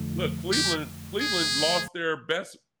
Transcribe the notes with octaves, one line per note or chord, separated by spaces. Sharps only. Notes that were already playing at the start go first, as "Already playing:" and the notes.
Already playing: F2 D3 F3 A3
G4
G#4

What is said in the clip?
Look, Cleveland Cleveland lost their best